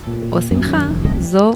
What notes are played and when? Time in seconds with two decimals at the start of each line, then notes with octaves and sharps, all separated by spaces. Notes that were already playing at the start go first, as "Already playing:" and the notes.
0.07 A#2
0.51 F#2
0.67 D#3
0.89 F1
1.05 C2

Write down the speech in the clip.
או שמחה, זו